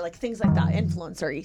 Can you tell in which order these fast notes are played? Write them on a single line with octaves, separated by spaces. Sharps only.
G3 D#3 F#2 F3